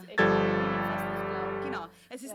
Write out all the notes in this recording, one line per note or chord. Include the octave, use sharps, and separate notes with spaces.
G1 F3 G3 A4 G#6 A6